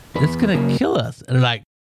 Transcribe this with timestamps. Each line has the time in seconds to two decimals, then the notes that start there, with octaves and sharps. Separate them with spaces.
0.15 E2 B4
0.54 C#3 F#3 A#3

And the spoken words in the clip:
It's gonna kill us." And they're like,